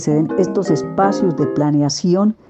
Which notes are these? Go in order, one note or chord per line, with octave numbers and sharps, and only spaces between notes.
A3
C4 E4 A#4
G3
C4 G4 D5
E3
A3 D4 G4 C5
C4
E4 G4 C5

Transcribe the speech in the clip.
se den estos espacios de planeación